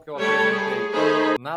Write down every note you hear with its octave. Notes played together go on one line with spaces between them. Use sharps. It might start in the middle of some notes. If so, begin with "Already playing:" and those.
G3 A3 C#5 G5 A5 B5
G#4
D#3 A3 D#4 G#4 C5 B5